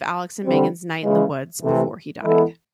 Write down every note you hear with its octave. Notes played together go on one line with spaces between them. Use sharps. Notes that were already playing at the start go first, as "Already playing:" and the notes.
D3 G3 C4
C#3 E3 G#3
C3 E3 A3
E3 G#3 B3 E4 A4